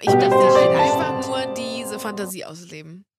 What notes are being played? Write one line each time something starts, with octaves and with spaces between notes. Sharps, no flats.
B2 G3 G4
C5
D5
A5